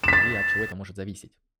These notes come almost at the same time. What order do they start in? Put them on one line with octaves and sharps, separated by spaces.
E7 B6 A6